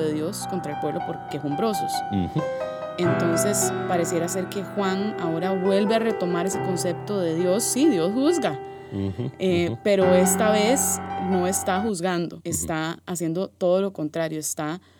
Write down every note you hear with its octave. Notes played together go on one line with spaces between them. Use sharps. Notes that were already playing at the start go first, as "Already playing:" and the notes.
Already playing: B1 B2 F#3 C4
G5
G5
F#5
F#5
G5
G5
F#5
C5
D#5
D#5
E2 B2 G3 E5
E5
F#4
G4
G4
G4
F#4
G4
B4
A4
G4
G4
E1 E2 C3 G4
G4
G4
G4
F#1 F#2 F#3 G4
F#5
G5
F#5
G5
F#5
F#5